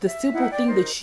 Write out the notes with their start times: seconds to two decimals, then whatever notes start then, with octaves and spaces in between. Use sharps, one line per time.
0.06 E5
0.33 D#4 E4 F#5
0.50 D5 G5
0.68 D#4 A#4 C5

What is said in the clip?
the simple thing that